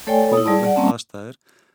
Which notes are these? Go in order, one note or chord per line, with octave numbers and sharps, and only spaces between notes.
A3 A4 C#5 D5 G5 G#5
A4 C#5
E4 D#6
G3 G#4 D5 A5
D5 F#5
G3 A#3 C4 C#4 A5